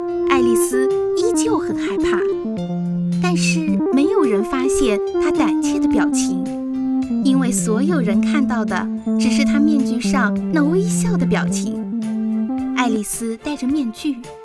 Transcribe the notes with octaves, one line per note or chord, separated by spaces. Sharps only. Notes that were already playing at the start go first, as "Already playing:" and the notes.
Already playing: F4
G4
F4
D#4
D#4
F4
D#4
G4
D#4
F4
G4
F4
A3
F3
F3
G3
D#4
G4
F4
G4
G4
G4
F4
G4
F4
D#4
D4
C4
A#3
G3
F3
G3
F3
G3
F3
A3
A3
G3
G3
G3
F3
F3
G3
A3
G3
A#3
A3
C4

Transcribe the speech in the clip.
爱丽丝依旧很害怕，但是没有人发现她胆怯的表情，因为所有人看到的只是她面具上那微笑的表情。爱丽丝戴着面具，